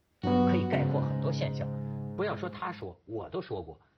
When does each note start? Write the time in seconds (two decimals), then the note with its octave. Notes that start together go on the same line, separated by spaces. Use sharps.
0.23 G2 F#3 B3 F#4
0.73 G#2 C#3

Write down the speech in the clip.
可以概括很多现象。不要说他说，我都说过，